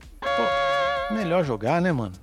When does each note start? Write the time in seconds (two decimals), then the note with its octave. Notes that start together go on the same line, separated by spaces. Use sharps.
0.22 C#5 F5